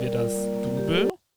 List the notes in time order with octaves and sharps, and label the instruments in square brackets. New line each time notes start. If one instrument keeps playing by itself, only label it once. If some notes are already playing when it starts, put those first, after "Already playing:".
Already playing: [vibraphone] G3 A#4 D5
F4
A#3
A#3
A#3 G4
A4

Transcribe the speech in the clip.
wir das Double,